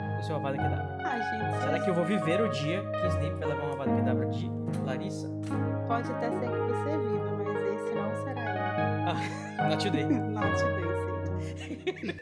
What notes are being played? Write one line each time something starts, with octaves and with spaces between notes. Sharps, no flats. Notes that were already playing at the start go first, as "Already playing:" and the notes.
Already playing: G#2 D#3 G#5
F#2 C#3 F#5
F#5
G#5
F#5
F#5
G#2 D#3 G#5
D#5
F#5
D#5
D#5
G#2 D#3 C#5
D#5
C#5
D#5
D#5
F#2 D#3 C#5
A#4
G#2 D#3 A#3
G#2 D#3
G#2 D#3 C#4
C#4
D#4
C#4
G#2 D#3 F#4
A#4
G#4
A#4
G#4
G#4
G#2 D#3 G#4
C#5
A#4
A#4
G#2 D#3 C#5
G#5
F#5
D#5
F#5
G#2 D#3 G#5
G#2 D#3 F#5
F#2 D#3 C#5
A#4
F#2 D#3